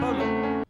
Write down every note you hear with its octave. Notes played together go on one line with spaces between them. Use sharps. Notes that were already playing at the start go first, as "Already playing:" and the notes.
Already playing: E2 C#3 E3 C#4
C4
A3
C#4